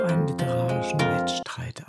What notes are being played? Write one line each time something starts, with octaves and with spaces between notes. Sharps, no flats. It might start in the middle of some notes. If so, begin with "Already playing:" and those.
Already playing: C5 F5
F2
F3
G#3
F2 F4 A#4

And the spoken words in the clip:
einen literarischen Wettstreit